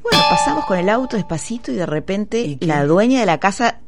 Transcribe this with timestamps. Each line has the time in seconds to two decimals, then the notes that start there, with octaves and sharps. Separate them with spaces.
0.12 D5 G#5 A5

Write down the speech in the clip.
Bueno, pasamos con el auto despacito y de repente ¿Y la dueña de la casa